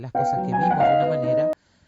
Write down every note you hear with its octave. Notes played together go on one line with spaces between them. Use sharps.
B3 F5 G5
F#3
G#5
B3 G5
F#5
D#4 D#5 F5
B3 D#5
D#4 D#5